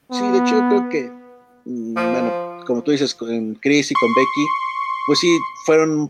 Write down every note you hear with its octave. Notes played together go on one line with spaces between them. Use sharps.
B3
F3
C6 C#6